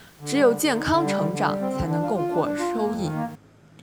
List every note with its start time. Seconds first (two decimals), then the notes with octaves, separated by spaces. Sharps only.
0.20 D3
0.34 G3
0.48 D3
0.62 D3
0.76 D#4
0.90 D3
1.04 G3
1.18 D3
1.32 D3
1.46 G3
1.61 C4
1.75 D3
1.89 D4
2.02 F4
2.16 F4
2.31 D4
2.44 D4
2.59 F4
2.73 A#3
2.87 F2
3.01 D#3
3.15 A#3